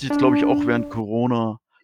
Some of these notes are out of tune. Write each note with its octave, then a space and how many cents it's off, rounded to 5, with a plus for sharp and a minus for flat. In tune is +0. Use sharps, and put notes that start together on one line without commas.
D4 -20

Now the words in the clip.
sich jetzt, glaube ich, auch während Corona